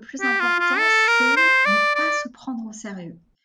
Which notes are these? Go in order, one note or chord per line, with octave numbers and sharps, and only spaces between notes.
G4
F4
F4
A4
A#4
C5
D5
D5